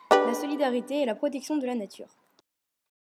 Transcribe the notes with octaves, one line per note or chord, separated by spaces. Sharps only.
D4 G4 B4